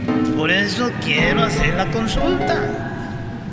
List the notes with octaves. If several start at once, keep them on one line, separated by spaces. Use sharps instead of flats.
B3 C4 D#4 A4 D#5 G5
D3 F3 G#3 A#3
F3 A4
C#4 F5
G#4 F#5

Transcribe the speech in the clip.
Por eso quiero hacer la consulta.